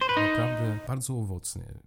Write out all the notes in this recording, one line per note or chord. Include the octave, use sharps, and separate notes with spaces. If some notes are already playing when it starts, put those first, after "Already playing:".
C5
B4
D#4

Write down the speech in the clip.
naprawdę bardzo owocny.